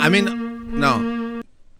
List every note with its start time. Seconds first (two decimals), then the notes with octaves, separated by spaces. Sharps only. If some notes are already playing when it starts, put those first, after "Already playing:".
Already playing: A#3
0.70 A#3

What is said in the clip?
A mí no. No.